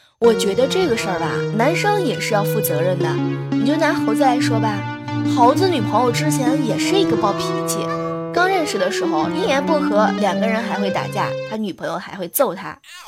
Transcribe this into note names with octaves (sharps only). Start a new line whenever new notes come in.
F#3 A#4
F3
E3
D#3
B4
D#3
C#3
F4
C#4
C#4
D4
B2
A#2
A#2 D4
D4
D4
D#4
D4
A#2
D3
D#3 D#4
D#4
E3
E4
E3 F4
F#4
A#4
A4
G#4
G4
F#4
E4
F3 D#4
D4
F#3
D4
G3
G#4
D#5
G3 D5
D5
G3 C5
B4
C5
C#3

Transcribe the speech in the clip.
我觉得这个事儿吧，男生也是要负责任的。你就拿猴子来说吧。猴子女朋友之前也是一个暴脾气，刚认识的时候一言不合两个人还会打架，他女朋友还会揍他。